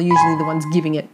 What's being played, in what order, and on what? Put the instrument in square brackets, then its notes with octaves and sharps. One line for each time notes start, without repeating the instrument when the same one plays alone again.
[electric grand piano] B5
G#5
C6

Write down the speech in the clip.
usually the ones giving it